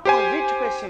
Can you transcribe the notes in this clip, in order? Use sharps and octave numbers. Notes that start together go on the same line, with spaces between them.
G4 C5 G#5